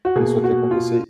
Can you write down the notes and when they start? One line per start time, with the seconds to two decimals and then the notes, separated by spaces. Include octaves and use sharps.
0.05 F#4
0.15 B2 A#3 G#4
0.44 F#4
0.71 F4